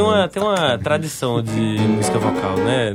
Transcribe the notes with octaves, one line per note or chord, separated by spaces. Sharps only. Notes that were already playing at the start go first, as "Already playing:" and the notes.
D2 D#3
E2 A2 F3 G#3 A4
F#3 F#4 A4 C5 D#5 F#5
F3 C4 C#4 D#4 F#4
D3 C#4 A#4
D3 C#4 A#4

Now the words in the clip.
uma, tem uma tradição de música vocal, né?